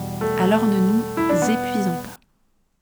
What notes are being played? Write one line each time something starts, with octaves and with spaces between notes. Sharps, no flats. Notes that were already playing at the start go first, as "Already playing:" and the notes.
Already playing: E2 B2 G3
A3
E4
D4
B3